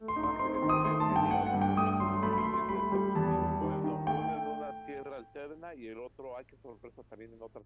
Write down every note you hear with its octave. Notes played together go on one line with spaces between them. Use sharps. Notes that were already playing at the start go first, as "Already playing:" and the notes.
Already playing: A3
C6
D#4
C6
C4 C6
C6
D#3
D#6
A3 C6
A5
G2
G5
G2 F#5
F#5
G2
G5
A3 D#6
F#3 C6
A3 B5
B5
C6
A3
C6
G3 B5
G3
E2 A5
G3
D#3
D#3
A3 G5